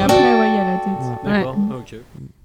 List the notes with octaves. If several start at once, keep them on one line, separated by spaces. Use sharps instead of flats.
F#4 A4 D5 G5